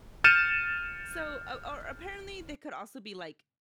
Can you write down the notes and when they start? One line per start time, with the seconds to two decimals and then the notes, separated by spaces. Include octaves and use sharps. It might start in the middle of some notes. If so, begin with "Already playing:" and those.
0.24 F6 G6 A6 C#7 D#7 E7